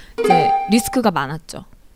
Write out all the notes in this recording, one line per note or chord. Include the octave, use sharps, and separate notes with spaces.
A#4
G#4
G5